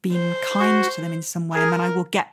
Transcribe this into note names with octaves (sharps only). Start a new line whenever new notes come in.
C5
F#4
G#4 A#4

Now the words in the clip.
been kind to them in some way. And then I will get